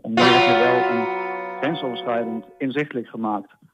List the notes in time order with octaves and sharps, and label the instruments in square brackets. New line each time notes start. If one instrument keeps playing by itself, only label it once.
[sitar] F#3 B3 F4